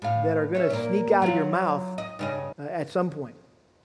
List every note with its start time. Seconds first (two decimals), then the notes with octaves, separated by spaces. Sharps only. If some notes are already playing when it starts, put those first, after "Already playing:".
0.02 A2 F5
0.55 C#4 E5
0.70 A#2 A#3
1.22 F#3 F4
1.98 D#5
2.19 G2 C#3 D#5